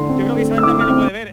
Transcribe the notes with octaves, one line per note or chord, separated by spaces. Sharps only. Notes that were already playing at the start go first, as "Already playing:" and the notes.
Already playing: D3 E4 C6
C4
A3
E6
E4 D6
F6
C4